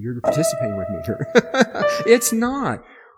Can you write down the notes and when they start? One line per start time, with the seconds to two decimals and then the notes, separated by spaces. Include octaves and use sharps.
0.24 D#5 E5
1.82 D5